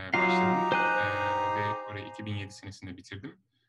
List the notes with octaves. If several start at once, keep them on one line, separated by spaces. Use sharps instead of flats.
F#3 D#4 F4 G4 F5 A#5
C5 G#5 F#6